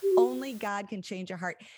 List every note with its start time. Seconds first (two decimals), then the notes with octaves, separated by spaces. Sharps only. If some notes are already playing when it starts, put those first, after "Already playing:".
0.03 G4
0.12 F#4